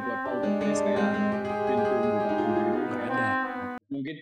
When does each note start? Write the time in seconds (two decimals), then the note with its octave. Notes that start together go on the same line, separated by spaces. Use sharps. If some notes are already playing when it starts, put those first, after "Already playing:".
Already playing: C4
0.25 D4 G4
0.43 G#3
0.61 G#3 D4
0.78 G3
0.96 G#3 C4
1.14 G#3
1.32 G#3 G4
1.45 G#4
1.49 G4
1.67 G#4
1.77 G4
1.85 G#4
2.03 G#4
2.20 G4
2.29 D#4
2.38 F4
2.49 G4
2.56 F4
2.73 B3 D#4
3.09 C4
3.44 B3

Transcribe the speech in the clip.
buat poltergeist kayak pintu buka sendiri Nggak kayak ada. Ada. mungkin